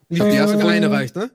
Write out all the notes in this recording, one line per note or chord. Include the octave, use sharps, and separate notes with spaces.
G#3